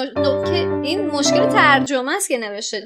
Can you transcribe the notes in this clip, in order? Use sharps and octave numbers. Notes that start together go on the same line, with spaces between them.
G2 D5
G2
D4
D4
C3 E5
D5
C5
C3 D5